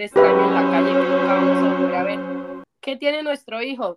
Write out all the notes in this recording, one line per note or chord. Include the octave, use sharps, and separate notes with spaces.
F#3 C#4 G4 B4 C5 E5